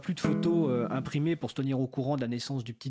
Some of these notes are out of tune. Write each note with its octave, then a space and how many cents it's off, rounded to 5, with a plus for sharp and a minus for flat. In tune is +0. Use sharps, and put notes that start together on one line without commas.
E3 +0 G#3 -5